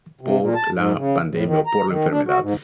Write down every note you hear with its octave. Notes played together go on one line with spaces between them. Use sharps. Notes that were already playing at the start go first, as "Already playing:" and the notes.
C3
A#2
A5
G#2
C#3
A2
D#3
A#5
D#3
D4
F#4
G#2